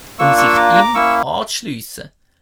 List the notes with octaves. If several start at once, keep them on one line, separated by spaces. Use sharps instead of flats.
A#3 D4 F4 C#6 E6
C#6 E6
A#5 D6
A#5 D6
A#3 C#4 E4 C#6 E6